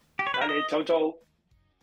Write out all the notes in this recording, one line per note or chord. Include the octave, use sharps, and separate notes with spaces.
G4
C#5
B4
A#4
D#5